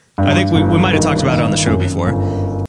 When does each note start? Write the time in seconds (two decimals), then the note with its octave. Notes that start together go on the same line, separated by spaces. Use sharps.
0.18 G2
0.55 G1
0.93 D#3
1.31 D#3
1.67 F#2
2.06 G1